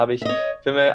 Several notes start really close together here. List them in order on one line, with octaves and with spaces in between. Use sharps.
E5 D#5 C#5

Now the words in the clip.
habe ich Filme